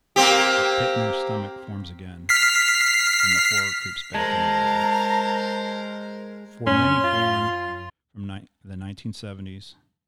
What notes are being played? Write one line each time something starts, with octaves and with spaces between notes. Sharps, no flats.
A#3 C4 G4
F6 B6 C7
G#3 A#4 C5 A5 A#5
F#2 C#4 C6
F4